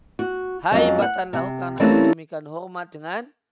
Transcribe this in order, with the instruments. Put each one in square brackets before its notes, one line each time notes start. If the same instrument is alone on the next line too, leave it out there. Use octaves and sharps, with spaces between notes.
[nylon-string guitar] F#4
F2 F#3 G#3 C#4 F5
E5 F#5
C3
E3 G3 A3 A#3 C4 C#4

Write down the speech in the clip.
Hai batan lahu karena aku demikian hormat dengan